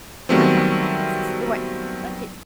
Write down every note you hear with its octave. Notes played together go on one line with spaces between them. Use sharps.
D#3 F#3 G3 A3 B3 C4